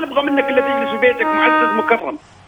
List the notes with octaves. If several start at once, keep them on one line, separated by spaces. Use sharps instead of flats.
C#4
D#4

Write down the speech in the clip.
نبغى منك إلا تجلس في بيتك معزز مكرم